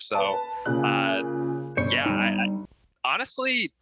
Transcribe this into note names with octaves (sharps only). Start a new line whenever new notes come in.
B4 A5
A#2 C#3 F#6
G1 C5 C#5
G3 D#4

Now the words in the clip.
So, uh yeah, I, I honestly